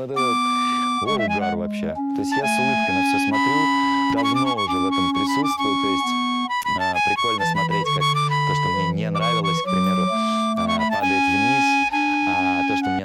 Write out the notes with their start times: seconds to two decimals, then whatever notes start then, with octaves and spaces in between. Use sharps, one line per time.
0.16 B3 D6
1.06 G#3 C#6
1.18 E5
1.29 G#5
1.41 F#5
1.97 C#4
2.31 A5
2.43 A3 G#5
2.87 C#4
3.32 B5
4.17 B5
4.24 C#6
4.35 D6
4.46 C#6
4.57 C#6
4.69 C#4 D6
4.91 C#6
5.14 C#6
5.28 B5
5.44 D6
5.58 C#4 C#6
6.04 B3
6.49 B5
6.65 B5
6.79 A5
6.94 G#5
7.17 C#6
7.39 E3 A5
7.55 B5
7.70 B5
7.85 D3 C#6
8.00 C#6
8.15 D6
8.30 B5
8.75 E3
9.15 D6
9.21 C#6
9.44 C#6
9.66 F#3 D6
10.11 A3
10.57 D6
10.68 C#6
10.79 B5
10.91 A5
11.01 C#4 G#5
11.92 D4 G#5
12.38 C#4
12.83 F#5